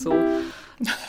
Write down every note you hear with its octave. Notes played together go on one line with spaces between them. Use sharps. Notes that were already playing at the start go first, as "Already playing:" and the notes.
Already playing: C4
E4 G4